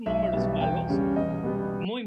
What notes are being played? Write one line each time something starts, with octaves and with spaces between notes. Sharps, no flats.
B1 E5
B2 G3
E2 G5
C#3 G3 C#4
E2 D#5
B2 G3 B3